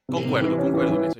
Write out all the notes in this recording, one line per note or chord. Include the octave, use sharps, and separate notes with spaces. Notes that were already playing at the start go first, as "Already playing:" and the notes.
C3
C3
E3
C#4
E3
E3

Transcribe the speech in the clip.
Concuerdo, eh, concuerdo en eso.